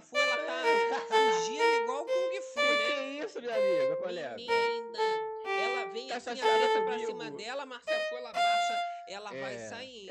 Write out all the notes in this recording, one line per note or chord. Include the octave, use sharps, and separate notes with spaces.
D5
A#4
A4
A#4
C5
D5
C5
A#4
A4
G4
A4
D#5
F5